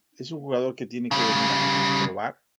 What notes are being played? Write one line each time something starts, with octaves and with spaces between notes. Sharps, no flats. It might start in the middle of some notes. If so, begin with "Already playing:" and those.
C#3 G3